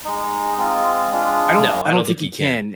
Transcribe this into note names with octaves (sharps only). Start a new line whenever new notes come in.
G#3 D#4
G#3 C4 F4
G#3 D4 F4
A#3 D4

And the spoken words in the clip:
I don't. No, I, don't think, he can.